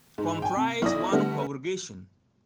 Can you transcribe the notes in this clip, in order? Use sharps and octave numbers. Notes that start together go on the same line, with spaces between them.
G#2
G5 G#5
C3
B1 E4 D5 D#6 A#6
D3 G3 A3 B3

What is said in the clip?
comprise one congregation,